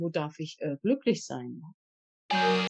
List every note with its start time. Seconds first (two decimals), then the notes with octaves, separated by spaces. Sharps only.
2.31 F#3 G#4 A#4 D5 G#5 D#6 G6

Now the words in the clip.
Wo darf ich äh, glücklich sein?